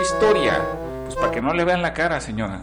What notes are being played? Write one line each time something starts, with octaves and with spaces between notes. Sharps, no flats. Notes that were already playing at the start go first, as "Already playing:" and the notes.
Already playing: C#5
E3
D#3
C3
E3 C5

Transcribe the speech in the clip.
historia? Pues para que no le vean la cara, señora.